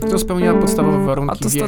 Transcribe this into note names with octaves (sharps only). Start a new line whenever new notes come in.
A3
A3
G3
A3
G3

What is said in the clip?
Kto spełnia podstawowe A warunki to 100, wieku.